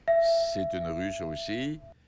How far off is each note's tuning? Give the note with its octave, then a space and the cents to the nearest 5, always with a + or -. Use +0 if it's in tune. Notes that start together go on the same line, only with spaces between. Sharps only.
E5 +20